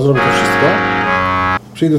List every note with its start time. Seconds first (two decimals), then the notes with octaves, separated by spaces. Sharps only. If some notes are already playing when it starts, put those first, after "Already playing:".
0.14 G#2 F#3 A#3 C#4 G#4
0.58 F#4
1.02 F#2 F#3 C#4 G#4